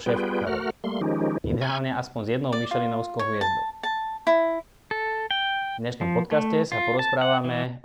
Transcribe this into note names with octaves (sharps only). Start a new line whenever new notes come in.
G3 B3 F4 G#4 B4 G5
A3 F#4 A#4 F#5 F6
G3 A3 A#3 C6
D#3 F3 G#3 C#4 D#4 G4
D#2 G#2 B2 D3 E3
G#5 B5 C#6 F6 G6 G#6
D5
F4
C#5
A5
A5
E4
A4
G5
F3
A3
F4
A5
F#5
E3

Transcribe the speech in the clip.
šéf kucharovi. Ideálne aspoň s jednou Michelinovskou hviezdou. V dnešnom podcaste sa porozprávame